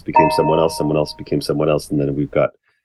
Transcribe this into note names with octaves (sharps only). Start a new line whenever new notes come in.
D#5 F#5 A#5